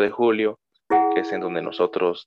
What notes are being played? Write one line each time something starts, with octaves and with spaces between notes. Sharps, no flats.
E4 G#4 F#5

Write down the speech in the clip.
de julio, que es en donde nosotros